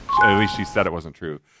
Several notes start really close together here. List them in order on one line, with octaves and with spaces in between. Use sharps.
C#6 C6 G#5 F#6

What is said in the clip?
At least she said it wasn't true.